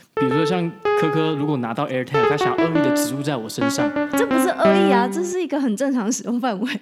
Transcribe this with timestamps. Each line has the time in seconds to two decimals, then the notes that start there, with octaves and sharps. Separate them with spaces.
0.17 A4
0.31 A4
0.85 G#4
2.14 A4
2.23 G#4
2.41 F#4
2.58 E4
2.75 D4
3.61 C#4
3.79 D4
3.96 D4
4.13 C#4
4.31 C4
4.65 G3